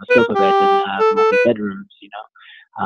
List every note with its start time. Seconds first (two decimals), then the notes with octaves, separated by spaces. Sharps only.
0.10 B4
0.19 A#4
0.35 G4
0.99 A4
1.16 A4
1.32 B4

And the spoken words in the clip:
a sofa bed, doesn't have multi bedrooms, you know.